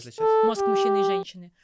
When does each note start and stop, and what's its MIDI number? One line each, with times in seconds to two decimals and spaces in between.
0.20 0.48 69
0.57 1.21 67